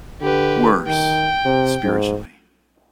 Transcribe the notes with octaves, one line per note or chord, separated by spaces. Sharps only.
D3 G4 B4
D#3 G5
C3
G#2